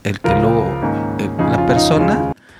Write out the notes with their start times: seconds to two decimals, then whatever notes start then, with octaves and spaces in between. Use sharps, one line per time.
0.24 C#2 C#3 F3 F4 A#4
0.81 G#2 D#3 A#3 C#4
1.38 F2 C#3 F3 C#4 D#4 G#4
1.58 F4
1.69 F4
1.76 D#4
1.95 D#2 C#3 G#3 C#4 F4